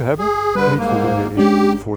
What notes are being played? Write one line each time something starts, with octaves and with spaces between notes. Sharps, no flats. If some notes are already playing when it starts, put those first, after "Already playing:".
G#4
D3 G3 B4
G#2 A#3
G#3 C#4 D4 G4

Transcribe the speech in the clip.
hebben niet voldoende is voor